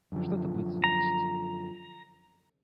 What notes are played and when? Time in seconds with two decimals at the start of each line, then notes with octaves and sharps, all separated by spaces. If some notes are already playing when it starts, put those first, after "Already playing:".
0.12 F#2 D3 F3
0.84 A#5